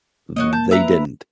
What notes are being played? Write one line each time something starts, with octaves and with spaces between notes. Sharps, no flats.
A#3 F#4 C#5 D#5
A5 G6
E4 B4 A#5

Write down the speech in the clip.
They didn't.